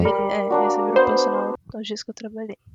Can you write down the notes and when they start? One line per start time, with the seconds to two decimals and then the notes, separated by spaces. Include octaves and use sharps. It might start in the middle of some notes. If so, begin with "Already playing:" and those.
0.05 G3 A#4
0.50 A#3 D4 F#4
0.96 B3 C5